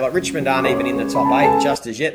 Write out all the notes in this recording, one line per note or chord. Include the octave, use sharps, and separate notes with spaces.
C#2
C#3 F#3
D6
C#2 C#5 C#6
C#3 G#3 B3
C#2 B5
A5
G#5
C#3 G#3 B3 A4 A5